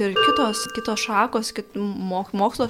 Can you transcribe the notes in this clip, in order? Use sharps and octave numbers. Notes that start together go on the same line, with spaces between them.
A4 B4 D6 G6 F7